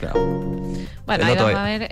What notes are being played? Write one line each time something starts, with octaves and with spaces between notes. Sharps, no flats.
C#3 F#3 C#4 F4 A#4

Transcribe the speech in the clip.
Claro. Bueno, ahí vamos a ver.